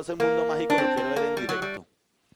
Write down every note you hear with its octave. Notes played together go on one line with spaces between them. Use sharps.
A#3
D4
C4
C4
A#3
G3
F#3
G3